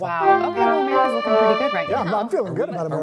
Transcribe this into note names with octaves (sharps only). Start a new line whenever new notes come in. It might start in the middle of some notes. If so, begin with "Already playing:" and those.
F4 G4
A#3 G4
C4 D5
A3